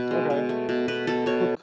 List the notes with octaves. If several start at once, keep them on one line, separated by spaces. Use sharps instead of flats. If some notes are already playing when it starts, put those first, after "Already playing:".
Already playing: B2 B4
G#3
B2
A3
B2
B2 B4
B2 A4
B2 C#5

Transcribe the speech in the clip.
Oké, goed